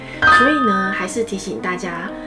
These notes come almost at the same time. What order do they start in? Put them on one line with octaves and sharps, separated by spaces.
G6 D#6 A6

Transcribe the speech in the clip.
所以呢，还是提醒大家，